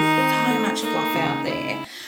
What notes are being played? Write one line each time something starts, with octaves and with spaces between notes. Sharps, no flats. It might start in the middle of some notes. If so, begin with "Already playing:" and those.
Already playing: D#3 D#4
C4
A3
A#3 D#4
C#3
D#4 E4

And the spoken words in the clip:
there's so much fluff out there.